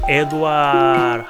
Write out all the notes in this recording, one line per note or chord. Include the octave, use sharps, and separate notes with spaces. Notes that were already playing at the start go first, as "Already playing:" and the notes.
G5
F4
C#7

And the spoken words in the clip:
Edward